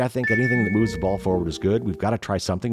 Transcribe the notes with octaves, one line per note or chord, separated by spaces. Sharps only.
A6 C#7
F#3
B1 A3 A#4
A3 E4 G4